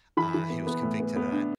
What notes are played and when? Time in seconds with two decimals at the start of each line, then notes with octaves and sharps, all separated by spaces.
0.17 E3 B5
0.34 E3
0.50 B3
0.67 B3
0.83 A2
1.00 B3
1.16 B3
1.32 D4